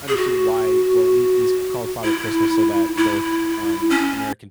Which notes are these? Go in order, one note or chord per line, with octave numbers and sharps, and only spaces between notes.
G#4
F#4
E4
E4
C#4